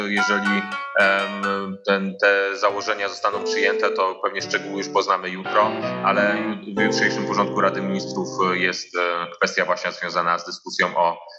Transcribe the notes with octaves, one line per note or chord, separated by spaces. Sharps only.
F#5 B5 F6
F#4 A4 F#6
C#4
A3 E4 E5 G6
D#5 A#5
E6 F#6
A#3
A3 B3 A4
D3 F#3
G3 F4 F#5 F6
A2
B2 F#3 D#5
G#2 E3 D5
A2
C3 D#3 A3 E4 A4